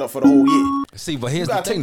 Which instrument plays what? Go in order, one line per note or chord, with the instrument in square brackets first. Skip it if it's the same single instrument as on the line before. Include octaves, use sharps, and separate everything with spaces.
[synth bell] C#4
C#6